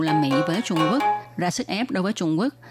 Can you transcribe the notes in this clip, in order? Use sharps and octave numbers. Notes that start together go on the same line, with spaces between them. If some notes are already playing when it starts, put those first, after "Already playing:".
G#3
C4 F#4
F#3
A3 C4 F#4
G#3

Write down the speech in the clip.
la Mỹ với Trung Quốc, ra sức ép đối với Trung Quốc,